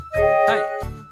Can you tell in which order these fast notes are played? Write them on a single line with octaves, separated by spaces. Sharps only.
D#5 C#5 G#4 G5